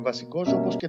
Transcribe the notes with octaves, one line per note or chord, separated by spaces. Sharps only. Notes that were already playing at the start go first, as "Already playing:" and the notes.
Already playing: B2 A#3
B2 G3 A#3 C#4 E5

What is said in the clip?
βασικός, όπως και